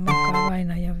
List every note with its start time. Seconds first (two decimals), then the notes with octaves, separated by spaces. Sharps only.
0.07 D3 C6 D6
0.33 A4 C6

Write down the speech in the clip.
makaa vainajan